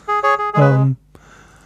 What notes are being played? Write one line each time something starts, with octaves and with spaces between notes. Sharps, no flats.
G#4
G#4 C#5
G#4
G#3 G#4
B4
G#3